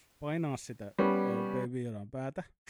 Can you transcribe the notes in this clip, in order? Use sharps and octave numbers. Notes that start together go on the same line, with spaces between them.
G3 B3 C#4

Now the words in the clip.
painaa sitä Baby päätä,